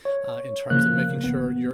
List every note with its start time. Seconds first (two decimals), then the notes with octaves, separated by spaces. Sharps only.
0.05 C#5
0.70 C#3 F3 A#3 F#6
1.24 G#1 B3